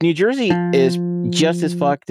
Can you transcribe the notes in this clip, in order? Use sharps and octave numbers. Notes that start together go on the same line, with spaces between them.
F3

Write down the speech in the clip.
New Jersey is just as fucked